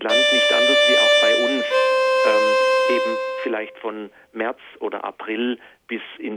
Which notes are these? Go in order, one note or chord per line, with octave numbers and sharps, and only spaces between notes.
D5
C5